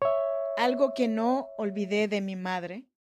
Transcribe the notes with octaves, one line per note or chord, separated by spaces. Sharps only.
C#5 E5